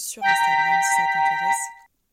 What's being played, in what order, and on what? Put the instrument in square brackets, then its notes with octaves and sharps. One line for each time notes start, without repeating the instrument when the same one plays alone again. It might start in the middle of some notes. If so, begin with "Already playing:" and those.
[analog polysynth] G5 A#5 B6